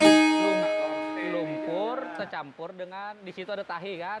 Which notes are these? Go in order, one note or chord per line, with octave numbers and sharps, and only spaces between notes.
D#4 G#4